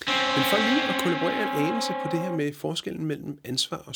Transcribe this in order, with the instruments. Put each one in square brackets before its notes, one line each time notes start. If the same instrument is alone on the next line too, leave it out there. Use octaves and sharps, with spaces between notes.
[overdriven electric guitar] C4 C#4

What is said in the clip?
Men for lige at kollaborere en anelse på det her med forskellen mellem ansvar og